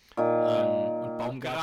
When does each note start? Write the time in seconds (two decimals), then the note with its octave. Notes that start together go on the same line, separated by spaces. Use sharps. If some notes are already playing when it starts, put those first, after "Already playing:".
0.17 A#2 D#3